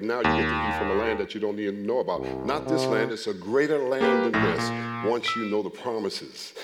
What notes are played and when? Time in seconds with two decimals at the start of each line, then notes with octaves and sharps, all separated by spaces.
0.24 D#2
2.16 C2
2.66 C3
4.01 A#3 G4 B4
4.34 A#1 A2 A#6
4.58 A#2
5.23 E6 B6 D7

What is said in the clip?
Now you get to eat from a land that you don't even know about. Not this land, it's a greater land than this once you know the promises.